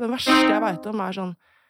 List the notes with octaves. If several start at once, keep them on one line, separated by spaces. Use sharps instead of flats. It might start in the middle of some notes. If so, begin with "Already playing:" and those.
C4 D#4